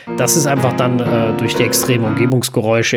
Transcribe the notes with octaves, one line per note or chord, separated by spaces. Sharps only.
A#2 F3 A#3
G#2 F3 G#3 C4
F2 D3 F3 A#3
A#4
A#2 F#3 A3 C4 B4
E2 C#3 E3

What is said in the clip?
Das ist einfach dann äh, durch die extremen Umgebungsgeräusche.